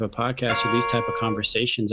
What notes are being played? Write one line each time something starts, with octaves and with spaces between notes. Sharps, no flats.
A#4 C#5 F5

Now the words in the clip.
of podcasts or these type of conversations,